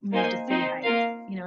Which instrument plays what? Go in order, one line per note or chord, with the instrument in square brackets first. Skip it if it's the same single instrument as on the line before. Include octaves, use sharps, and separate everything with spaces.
[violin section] A#3 D#4 C5 G#5
C4 D#4 C5
A#3 F4 A#4 F5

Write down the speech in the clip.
move to city heights. You know